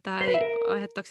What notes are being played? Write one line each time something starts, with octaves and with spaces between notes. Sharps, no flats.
C5
B4
E5
A#4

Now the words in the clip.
tai aiheuttaako